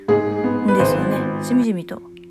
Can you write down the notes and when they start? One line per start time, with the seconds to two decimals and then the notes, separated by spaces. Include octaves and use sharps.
0.08 G#2 G#4
0.44 B3
0.68 B4
0.79 G#1 C5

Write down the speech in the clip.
んですよね。しみじみと、